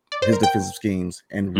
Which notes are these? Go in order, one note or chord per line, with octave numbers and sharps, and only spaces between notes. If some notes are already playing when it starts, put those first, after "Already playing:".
D5
C5
A#4
G5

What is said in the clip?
his defensive schemes and Mm-hmm.